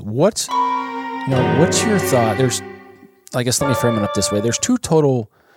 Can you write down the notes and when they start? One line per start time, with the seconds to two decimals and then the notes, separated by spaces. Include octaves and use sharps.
0.48 C4 A#4 B5 C#6
1.32 E2 G2 D#3 F#3 C4 D#4
1.72 F#4 G4 C#5 D5
3.61 C#5 D5 A5 F6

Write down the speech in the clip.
What's you know what's your thought? There's I guess let me frame it up this way. There's two total